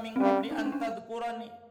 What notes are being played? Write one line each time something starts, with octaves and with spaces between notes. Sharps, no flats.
C4
G3 C#4
D#4
D4
C#4
D4